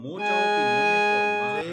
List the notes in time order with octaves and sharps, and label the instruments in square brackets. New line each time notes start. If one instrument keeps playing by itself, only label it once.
[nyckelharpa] G#3 G#5